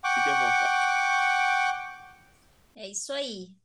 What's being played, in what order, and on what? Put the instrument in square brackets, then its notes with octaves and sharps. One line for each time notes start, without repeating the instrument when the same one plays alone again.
[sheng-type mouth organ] F#5 G5 C#6 D6